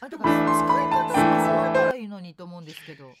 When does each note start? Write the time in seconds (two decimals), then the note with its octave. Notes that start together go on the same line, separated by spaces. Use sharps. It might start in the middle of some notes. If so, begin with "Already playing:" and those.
0.24 E3 A3 D4 B5
0.47 C6
0.69 B5
0.92 A5
1.14 E3 A3 D4 G5
1.45 E5
1.75 C5